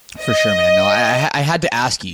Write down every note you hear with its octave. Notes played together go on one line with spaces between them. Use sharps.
D#5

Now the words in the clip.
For sure, man. No, I, I had to ask you.